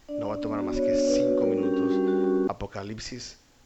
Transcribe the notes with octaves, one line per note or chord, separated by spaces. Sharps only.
D4 D5
D4
B3
F#4
B3 C#5
D4
D4 B4
F#4
G3 A#4
C#4
G4
C#4
F#4
G3
G3 F#4
C#4